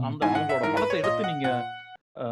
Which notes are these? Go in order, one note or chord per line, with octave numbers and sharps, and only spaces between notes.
G#2 E3 G#5
F#5
E5
G#2 E3 A#4
B4
C#5
A#2 D#5
F#5
A#2 F#5